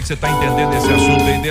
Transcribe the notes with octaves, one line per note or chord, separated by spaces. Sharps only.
G2 B3 A4 F#5 B5
F2 G#3 C#4 G#4 F#5 D#7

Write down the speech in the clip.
que você está entendendo esse assunto aí? Dê